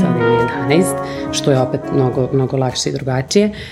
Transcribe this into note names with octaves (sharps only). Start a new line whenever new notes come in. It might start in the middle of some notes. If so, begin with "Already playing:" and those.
Already playing: E3 G#3 B3
A#4
C#3 F#3 C#4
G#4
C#3 G#3 D#4
C#3 F#3 C#4 E4